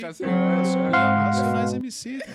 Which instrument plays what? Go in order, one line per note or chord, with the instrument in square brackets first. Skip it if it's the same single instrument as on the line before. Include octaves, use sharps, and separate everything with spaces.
[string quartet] F#3 [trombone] C4
[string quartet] G#2 [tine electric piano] F5 F#5 C6
[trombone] B2